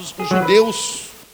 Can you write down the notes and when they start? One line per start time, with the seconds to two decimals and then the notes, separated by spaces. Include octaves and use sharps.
0.20 G#4
0.31 F#3
0.42 B4